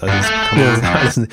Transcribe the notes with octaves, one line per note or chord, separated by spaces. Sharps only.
G2 B3
A3 A4
A4
A2
F2
D#3 B3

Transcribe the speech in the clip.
Also das kann man ja. alles